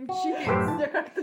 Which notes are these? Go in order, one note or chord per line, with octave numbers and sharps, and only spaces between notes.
F#4
F#2 A2 E3 G4 C5
A5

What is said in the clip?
МЧС. Мне как-то